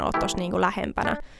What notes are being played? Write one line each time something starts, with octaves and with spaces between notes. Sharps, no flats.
E3 A3 E4 G4
D4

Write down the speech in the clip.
olla tuossa niinku lähempänä